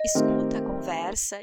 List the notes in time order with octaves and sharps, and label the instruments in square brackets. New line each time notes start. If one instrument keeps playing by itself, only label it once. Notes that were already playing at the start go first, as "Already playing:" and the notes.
Already playing: [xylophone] D#5
[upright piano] D#3 A3 C4 G4 A#4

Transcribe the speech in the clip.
escuta a conversa